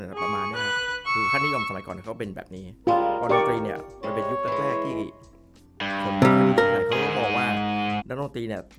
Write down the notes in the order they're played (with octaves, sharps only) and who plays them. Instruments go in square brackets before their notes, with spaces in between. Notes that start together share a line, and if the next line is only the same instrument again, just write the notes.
[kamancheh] G#4 C#6
B4 F#6
C#6 E6
[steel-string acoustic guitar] C#3 G3 G#3 [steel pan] F4 [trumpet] A#4
[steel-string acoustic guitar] D#3 [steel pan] G4 D5 C#6
[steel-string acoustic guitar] C3 G3 G#3 [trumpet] C#5
[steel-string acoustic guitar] E3 G#3
[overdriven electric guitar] G2
[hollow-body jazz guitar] C3 G3
A#4
[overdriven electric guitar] G#2 G#4